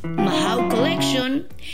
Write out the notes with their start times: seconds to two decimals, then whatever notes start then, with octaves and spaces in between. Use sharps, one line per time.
0.04 E3
0.18 C#3 F4 G4
0.32 D#4 F4
0.41 F#2 F#4
0.59 F#2 F4
0.70 E4 F#4
0.78 C#3
0.98 C#3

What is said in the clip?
Mahau Collection